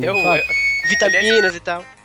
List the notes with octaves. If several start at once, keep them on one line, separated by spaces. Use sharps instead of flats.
D#7
C#7
A#6
A#6
B6
A#6
F#6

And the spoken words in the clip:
É o, sabe? é- Vitaminas e tal.